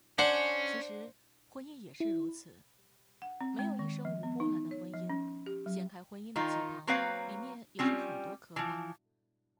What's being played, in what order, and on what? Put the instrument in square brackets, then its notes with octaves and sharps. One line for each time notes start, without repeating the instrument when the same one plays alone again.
[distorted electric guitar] C#4 [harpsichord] D4 [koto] C5 F#5
[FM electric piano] E4
[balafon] F#5
C4
G#3
D#3
F3
B3
D#4
C#5
F3
C#4
G4
F#3
[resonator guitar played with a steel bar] D#3 D#4 F4
F#3 A#3 C4 B4 C#5 F5
G3 C4 C#4 F4
E3 F3